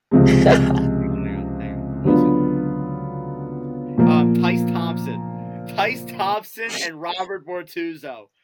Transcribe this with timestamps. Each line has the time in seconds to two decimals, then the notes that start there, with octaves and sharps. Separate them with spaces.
0.11 C#2 C3 F3 G#3
2.05 D3 F#3 B3 D4 F4
3.98 A#2 F3 A#3